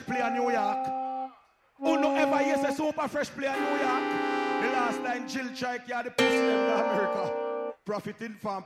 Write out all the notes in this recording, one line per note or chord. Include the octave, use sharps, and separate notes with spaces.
C4
C#4
E3 C4 D4 G4 G#4
A#3 C4 D4